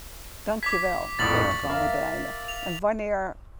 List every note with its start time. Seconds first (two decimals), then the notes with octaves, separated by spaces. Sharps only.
0.63 D6 G#6 B6
1.19 A#1 F2 A2 A6 F#7
1.42 C#6
1.69 A#4 E5 F5
2.48 F7